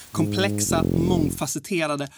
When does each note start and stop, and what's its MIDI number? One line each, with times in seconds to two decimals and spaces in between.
0.15 0.64 44
0.65 1.32 29